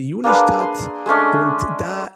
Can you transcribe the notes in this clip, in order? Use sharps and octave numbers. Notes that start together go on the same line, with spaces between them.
A#3 D4 G#4 B4
C6
G#3 A3 C#4 D4